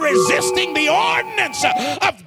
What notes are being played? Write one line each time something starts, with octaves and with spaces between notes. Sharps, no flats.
D6
F#4 B4 C#6
A5
G#5
G#5
G#5
G#5
A5
G#5
F#5